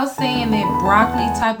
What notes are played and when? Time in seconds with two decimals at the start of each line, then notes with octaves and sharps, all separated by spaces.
0.18 D3 A5
0.35 E2
0.52 E2 A5
0.63 B5
0.69 E2
0.74 B5
0.85 E2 A5
1.02 E2 F#5
1.14 A5
1.19 G#3 G#5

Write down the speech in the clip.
was saying? That broccoli type